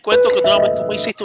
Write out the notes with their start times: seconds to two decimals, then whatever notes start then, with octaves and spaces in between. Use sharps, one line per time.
0.12 B4
0.44 E5
0.55 D#5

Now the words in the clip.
cuento que tú, tú me hiciste